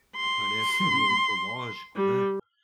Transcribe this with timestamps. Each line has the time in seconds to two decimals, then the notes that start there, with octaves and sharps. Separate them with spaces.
0.16 C6
1.96 G3